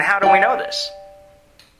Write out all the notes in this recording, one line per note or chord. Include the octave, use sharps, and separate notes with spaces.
D5 G5